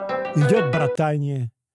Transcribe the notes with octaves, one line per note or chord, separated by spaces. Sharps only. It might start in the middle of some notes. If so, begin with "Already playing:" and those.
Already playing: G3
C4
G4
B3
F#4
B4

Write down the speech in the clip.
Идет братание.